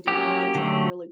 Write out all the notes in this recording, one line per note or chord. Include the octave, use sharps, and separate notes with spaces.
F#3 A#3 C#4 G4
D3 F#3 A3